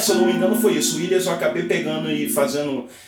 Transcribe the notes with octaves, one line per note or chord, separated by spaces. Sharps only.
A3 B3 F4 F#6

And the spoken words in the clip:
Se eu não me engano foi isso, o Williams eu acabei pegando e fazendo